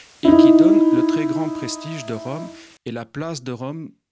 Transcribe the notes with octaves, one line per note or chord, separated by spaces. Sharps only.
D#4 E4